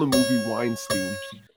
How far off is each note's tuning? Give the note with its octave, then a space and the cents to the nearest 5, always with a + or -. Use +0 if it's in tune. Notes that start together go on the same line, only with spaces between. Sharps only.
C#5 -20
C#5 -25